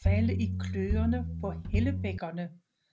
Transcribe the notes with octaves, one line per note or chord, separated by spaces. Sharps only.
F#2
E2
E2
F#2